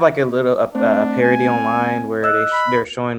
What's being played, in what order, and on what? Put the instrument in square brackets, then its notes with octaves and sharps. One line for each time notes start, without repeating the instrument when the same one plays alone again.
[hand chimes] A3 C4 C5 [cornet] D4
[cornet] G#5
[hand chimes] D#5 E6 F#6
[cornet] B5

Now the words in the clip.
like a little a, a parody online where they sh- they're showing